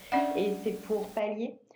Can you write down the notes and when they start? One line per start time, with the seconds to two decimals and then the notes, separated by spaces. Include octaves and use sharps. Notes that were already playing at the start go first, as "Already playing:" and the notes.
0.12 C#4 D4 D5 E5 F#5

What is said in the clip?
Et c'est pour pallier